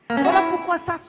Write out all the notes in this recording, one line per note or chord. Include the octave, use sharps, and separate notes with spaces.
A#3
C#4
F#4
E4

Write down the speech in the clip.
Voilà pourquoi ça